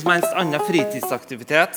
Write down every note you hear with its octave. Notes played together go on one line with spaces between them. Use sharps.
F4
E5
F3
G#4
G#3
F#4